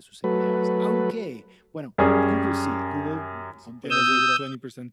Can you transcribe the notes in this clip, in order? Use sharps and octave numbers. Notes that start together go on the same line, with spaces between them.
F#3 A3 B4
F#2 G3 C#4 G#4
D#6 E6 G6